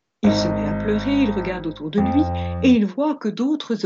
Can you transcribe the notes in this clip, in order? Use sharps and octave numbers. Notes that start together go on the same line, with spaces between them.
G#1 D#4
F2